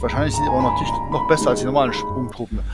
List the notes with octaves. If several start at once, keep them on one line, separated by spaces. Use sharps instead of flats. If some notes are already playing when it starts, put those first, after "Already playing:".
Already playing: A#2 G#3 A#5 B5
A#5
G#5
B5
B5
A#5
B5
D#2 D#3 G#3
B5